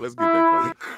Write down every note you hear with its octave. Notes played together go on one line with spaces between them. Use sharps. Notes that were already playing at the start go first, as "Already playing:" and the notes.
E4